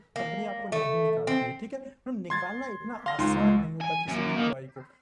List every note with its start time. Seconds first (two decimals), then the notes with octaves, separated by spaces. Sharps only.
0.16 A#3
0.72 A3
1.27 C4
2.30 C6 G#6 A6
3.06 F5 C6 A#6
3.19 C#2 D#4 C6
3.37 G#3
3.81 G#5
4.08 F#2 A#3
4.37 D#3 A#3